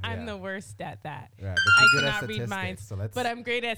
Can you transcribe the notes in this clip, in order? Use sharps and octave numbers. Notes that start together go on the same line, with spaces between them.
G6
F6
F6
D#7
F#6